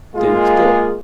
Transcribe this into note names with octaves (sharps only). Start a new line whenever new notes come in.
G#3 A#3 F4 G#4